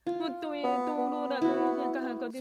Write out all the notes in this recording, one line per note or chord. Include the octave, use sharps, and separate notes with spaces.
F4
B3
B3
E4 F#4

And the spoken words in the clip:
소통의 통로라고 생각하거든요.